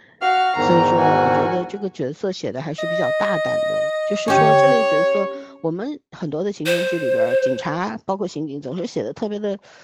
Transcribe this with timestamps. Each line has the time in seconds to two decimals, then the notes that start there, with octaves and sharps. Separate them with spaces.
0.21 F#4 F5 F6
0.56 E2 G#2 D#3 A#5
0.98 F#4 G#5
2.79 D#5
4.28 C#4 G4 C#5
6.66 C5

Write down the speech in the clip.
所以说，我觉得这个角色写的还是比较大胆的。就是说，这类角色，我们很多的刑侦剧里边，警察包括刑警总是写的特别的